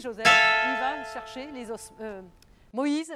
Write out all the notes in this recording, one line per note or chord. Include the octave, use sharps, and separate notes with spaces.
A4 E5 F5 G#5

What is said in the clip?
Joseph, il va chercher les euh, Moïse